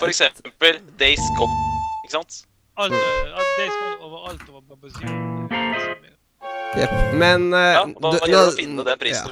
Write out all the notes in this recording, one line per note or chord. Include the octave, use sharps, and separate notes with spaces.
D2 G2 A#3 A5
C5
C#5
G#4
A#2 E3
A#3 G4 A4 C5 F5 A#5
F4 G#4 C5 D#5 E5
F4 A4 C#5 G5
F#2 A2 D3 C5